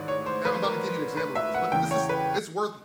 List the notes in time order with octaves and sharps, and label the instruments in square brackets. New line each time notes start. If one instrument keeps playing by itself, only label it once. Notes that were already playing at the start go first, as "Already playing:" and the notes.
Already playing: [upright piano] A1 G#2 D#3 D5
C#5
C5
B4
A#4
B4
E5
F#5
E2 C#3 E3 G5
C#5
B4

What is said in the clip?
And I'm about to give you an example of this, but this is it's worth